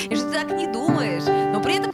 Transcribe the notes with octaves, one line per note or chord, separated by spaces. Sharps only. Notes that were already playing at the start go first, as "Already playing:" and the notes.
Already playing: G3
D4
G4
D3
G4
G4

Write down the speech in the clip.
и что ты так не думаешь, но при этом